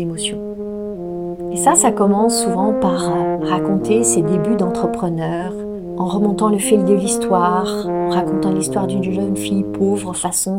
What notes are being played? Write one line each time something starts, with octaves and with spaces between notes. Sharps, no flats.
G#3
G#3
F3
F3
G#3
A#3
C4
F3
D#3
A#2
G#3
A#3
G#3
F3
C4
A#3
G#3
F3
D#3
C3
G#2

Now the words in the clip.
émotions. Et ça, ça commence souvent par euh, raconter ses débuts d'entrepreneur, en remontant le fil de l'histoire, en racontant l'histoire d'une jeune fille pauvre façon